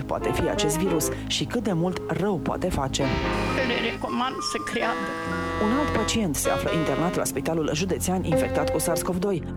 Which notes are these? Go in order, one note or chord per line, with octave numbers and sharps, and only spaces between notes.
F4 F#4 A4
D4
G#3
D#4
G#2 G#3 C#4 A4
C3 E3
C3 E4 G4 A#4
G#2 F3
E3
C#4
G#3
C4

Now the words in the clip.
poate fi acest virus și cât de mult rău poate face. Le recomand să creadă. Un alt pacient se află internat la spitalul județean infectat cu SARS-CoV-2.